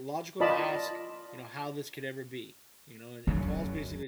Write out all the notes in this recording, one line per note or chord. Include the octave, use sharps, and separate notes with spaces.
F4 D5 D#5 A5 B5
F#2 C#3 F#3 E4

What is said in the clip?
logical to ask, you know, how this could ever be? You know, and, and Paul's basically